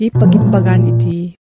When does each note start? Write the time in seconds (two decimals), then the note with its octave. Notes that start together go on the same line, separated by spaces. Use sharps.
0.15 B2
0.24 F3
0.32 A3
0.41 A#2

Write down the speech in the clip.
Ti pagimbagan iti